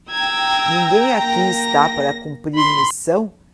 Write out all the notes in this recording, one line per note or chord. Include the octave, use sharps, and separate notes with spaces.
G5 A#5 E6 G#6
A#3 A#6
B5 C6